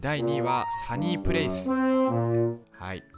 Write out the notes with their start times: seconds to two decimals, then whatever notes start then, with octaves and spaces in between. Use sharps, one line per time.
0.15 A#2
0.46 A#5
0.93 G2
1.23 F#2
1.64 C4
2.07 A#2